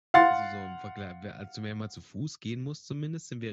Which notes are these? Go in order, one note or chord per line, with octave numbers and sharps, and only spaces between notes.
F5 F#5 C6 A6